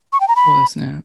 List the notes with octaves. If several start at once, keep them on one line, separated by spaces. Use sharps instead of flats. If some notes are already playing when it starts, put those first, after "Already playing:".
C#6
G5
A#5
B5